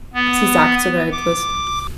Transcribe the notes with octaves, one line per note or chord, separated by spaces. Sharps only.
B3
D6